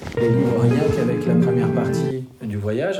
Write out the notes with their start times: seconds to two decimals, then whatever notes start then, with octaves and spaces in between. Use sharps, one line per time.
0.17 B2 A#4
0.33 G3 A#3
0.49 B2
0.64 G3
0.68 A#3 G#4
0.80 D3 A4
0.91 A4
0.95 F3 A#3 G#4
1.10 D3
1.26 F3 A#3
1.42 C3 G4
1.58 E3 A3
1.73 C3
1.89 E3 A3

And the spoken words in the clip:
les livres rien qu'avec la première partie du voyage.